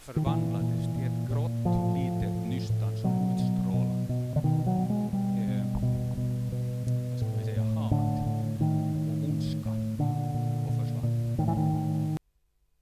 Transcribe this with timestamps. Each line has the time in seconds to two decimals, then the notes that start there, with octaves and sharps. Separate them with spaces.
0.16 D#3
0.26 A#2 E3
0.61 A#2
0.96 A#2
1.30 A#2
1.65 A2 F3
2.00 A2
2.35 A2
2.69 A2
3.04 B2 F#3
3.39 B2
3.74 B2
4.09 B2
4.36 D3
4.43 B2 D#3
4.66 F#3
4.78 B2
4.90 G#3
5.13 B2 G3
5.48 B2
5.82 B2
6.17 B2
6.52 B2
6.87 B2
7.21 A2
7.56 A2
7.91 A2 D3
8.26 A2
8.60 A2 D#3
8.95 A2
9.30 A2
9.65 A2
9.99 A#2 D3
10.34 A#2
10.69 A#2
11.03 A#2
11.38 A2 D#3
11.48 E3
11.57 D#3
11.73 A2